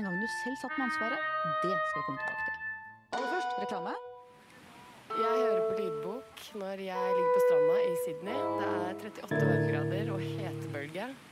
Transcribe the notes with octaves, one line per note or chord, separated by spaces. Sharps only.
A5
D#4
D#5
D#5
C6
A5
B4 F#5
A3
B4
G#2 E4
A2 D3 E4 A#4 G#6 A6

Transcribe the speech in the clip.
den gangen du selv satt med ansvaret? Det skal vi komme tilbake til. Aller først reklame. Jeg hører på lydbok når jeg ligger på stranda i Sydney. Det er 38 varmegrader og hetebølge.